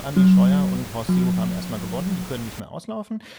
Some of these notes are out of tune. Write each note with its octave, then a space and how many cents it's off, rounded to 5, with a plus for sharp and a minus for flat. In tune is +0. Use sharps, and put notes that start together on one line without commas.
F#3 +20
F#3 -40